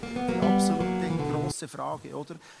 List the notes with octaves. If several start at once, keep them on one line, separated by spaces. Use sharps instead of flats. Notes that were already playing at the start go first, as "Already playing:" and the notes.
A#3
B3
F#3 A#3
G3 B3
G3
F#3 A#3
E3
B2 D3